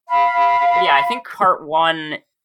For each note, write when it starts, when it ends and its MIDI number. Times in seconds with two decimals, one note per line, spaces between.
0.08 1.15 77
0.08 1.15 83